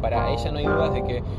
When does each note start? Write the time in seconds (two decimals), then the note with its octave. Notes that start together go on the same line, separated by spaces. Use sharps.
0.14 A#2 A#3
0.63 F3 G3 B3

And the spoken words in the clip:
Para ella no hay dudas de que